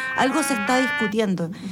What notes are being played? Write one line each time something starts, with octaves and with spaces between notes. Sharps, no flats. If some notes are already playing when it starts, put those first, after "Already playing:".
Already playing: C4
C#4
D4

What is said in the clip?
algo se está discutiendo.